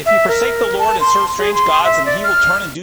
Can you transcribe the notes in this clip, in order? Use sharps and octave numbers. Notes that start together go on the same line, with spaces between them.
E5
A#4
A5
C6
G#4
C6
E5
D5
F6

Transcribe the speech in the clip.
If you forsake the Lord and serve strange gods and he will turn and do